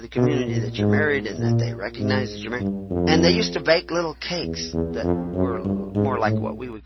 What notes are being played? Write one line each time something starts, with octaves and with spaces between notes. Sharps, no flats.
B2
A#2
G#2
A#2
G#2
G2
F2
E2
E2
F2
F#2
G2
G#2
A2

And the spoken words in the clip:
the community that you're married and that they recognize that you're married. And they used to bake little cakes that were more like what we would